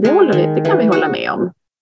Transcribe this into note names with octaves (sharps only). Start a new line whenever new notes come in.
G#3
D#3
E3
F#4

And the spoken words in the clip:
det, håller vi, det kan vi hålla med om.